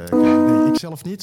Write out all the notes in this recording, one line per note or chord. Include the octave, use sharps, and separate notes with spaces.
B3 D#4